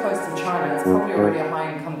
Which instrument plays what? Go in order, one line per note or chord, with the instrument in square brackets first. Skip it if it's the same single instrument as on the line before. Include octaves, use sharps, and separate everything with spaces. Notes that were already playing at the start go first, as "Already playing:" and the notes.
Already playing: [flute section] C#4 F#4 A#4
[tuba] F#2
G#2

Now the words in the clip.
coast of China, it's probably already a high-income